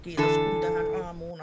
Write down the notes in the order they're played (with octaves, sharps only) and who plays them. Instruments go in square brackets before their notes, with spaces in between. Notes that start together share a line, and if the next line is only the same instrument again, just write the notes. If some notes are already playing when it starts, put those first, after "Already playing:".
[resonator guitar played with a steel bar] D3 E3 A4